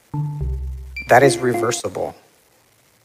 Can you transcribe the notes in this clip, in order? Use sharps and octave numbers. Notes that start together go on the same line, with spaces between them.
D3
C2
D7
F4
F4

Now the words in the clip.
that is reversible.